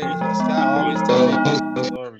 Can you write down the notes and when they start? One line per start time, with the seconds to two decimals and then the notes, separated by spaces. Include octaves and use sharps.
0.02 F3
0.21 G#3
0.40 B3
0.58 D#4
0.76 F3
0.95 G#3
1.14 B3
1.32 D#4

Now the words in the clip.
said we- Scott we- always we- tell me about Oh, some stories.